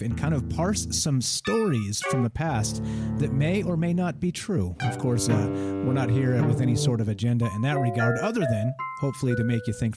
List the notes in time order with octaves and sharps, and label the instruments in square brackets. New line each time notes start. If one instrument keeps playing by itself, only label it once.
[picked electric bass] E2 A2
[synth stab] D6 D#6 A6 C#7 E7
G4 C#5 F#5
[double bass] D2 A2
[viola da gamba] G2 [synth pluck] B2 F#5 G5
[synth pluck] C3 D#3 D#4
[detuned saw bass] D3 [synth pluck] D#3 F#3
[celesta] C6
F#4 C#5 F5
A#4 E5 F#5 F6 G#6 A6
D#5 E5
C6 E6 C7
B4 F#6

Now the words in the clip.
and kind of parse some stories from the past that may or may not be true. Of course, uh, we're not here here with any sort of agenda in that regard, other than hopefully to make you think